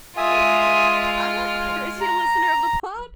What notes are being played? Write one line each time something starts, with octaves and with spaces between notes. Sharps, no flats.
G#3 F4 E5 G#5 D#6
F6
A#5